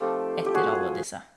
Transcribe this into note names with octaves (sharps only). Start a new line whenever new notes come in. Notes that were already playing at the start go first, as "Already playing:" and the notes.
Already playing: F3 A3 C4 D#4 F4 G4 A4
G4
F#4 G#4